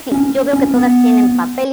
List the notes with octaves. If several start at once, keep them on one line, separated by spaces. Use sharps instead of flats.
C#4
C#4
B3